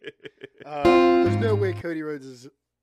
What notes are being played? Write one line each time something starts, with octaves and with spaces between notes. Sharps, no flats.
C4 F4
G#2